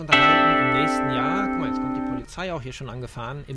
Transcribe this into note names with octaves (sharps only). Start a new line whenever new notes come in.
C4 D4 G4 A4 E5